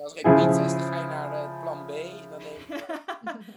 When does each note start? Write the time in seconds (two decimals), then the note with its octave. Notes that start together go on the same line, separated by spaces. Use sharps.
0.24 C#3 F3 E4 G#4